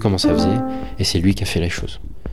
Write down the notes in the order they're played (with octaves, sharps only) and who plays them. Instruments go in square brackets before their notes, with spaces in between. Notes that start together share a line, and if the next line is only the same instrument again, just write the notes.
[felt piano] D4
A3
C4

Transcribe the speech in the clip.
comment ça faisait, et c'est lui qui a fait les choses.